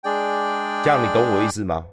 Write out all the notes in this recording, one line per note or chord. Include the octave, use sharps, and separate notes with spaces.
G#3 D4 G#4 D5 G5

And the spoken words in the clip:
这样你懂我意思吗？